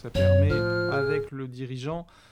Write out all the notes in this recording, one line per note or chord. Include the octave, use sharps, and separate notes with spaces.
F#2 C#5
A2 F3 F6
G#4